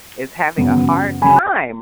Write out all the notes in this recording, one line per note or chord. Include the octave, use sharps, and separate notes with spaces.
F#2 C#3 F#3 B3
C#3 F#3 G#5 B5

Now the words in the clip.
is having a hard time